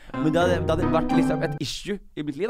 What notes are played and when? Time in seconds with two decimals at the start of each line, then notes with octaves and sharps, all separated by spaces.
0.14 C4
0.41 F2 B2 D#3
0.82 B3 D#4 E4
1.09 D3 E3 C4 G5